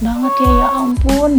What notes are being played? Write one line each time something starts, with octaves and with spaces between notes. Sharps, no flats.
C#5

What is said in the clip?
banget ya? Ya ampun